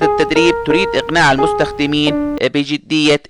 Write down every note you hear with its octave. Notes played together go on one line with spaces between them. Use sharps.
G#4
A#4
A#4
G#4
D4